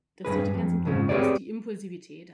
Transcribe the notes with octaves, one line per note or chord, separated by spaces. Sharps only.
G2 A#2 G#4 B4
F2
F2 G#2 C#3 F3
C4 G4 G#4 B4 C#5 D5